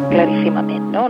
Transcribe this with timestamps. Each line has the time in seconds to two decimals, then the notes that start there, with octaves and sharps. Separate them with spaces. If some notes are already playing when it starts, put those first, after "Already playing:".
Already playing: C#3 C#4
0.10 G#3 D#4 G#4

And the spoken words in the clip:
claríssimament, no?